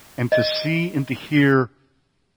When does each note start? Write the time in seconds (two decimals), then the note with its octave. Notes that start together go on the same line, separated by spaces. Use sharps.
0.32 D#5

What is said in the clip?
and to see and to hear